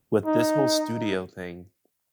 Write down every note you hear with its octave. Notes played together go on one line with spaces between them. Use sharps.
D#4